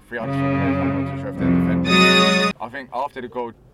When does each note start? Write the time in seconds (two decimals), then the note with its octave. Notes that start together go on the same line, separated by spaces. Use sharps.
0.17 F#2 C#3
1.37 C2 F2
1.86 F#3 G#3 F#4 C#5 D#6 A6